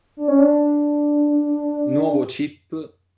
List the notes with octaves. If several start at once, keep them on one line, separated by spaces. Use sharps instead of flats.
D4
C#4
D4